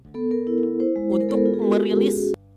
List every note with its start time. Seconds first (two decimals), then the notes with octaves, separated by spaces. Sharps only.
0.14 B3 A4
0.31 B3 A#4
0.47 E4
0.63 E4
0.80 E4 C5
0.96 G#3
1.12 G#3 C5
1.21 A#4
1.29 B3 A4
1.37 A#4
1.46 F4 A4
1.54 G#4
1.62 G#3 G4
1.69 F#4
1.78 G#3 G4
1.94 C#4 G4
2.10 F#4 G#4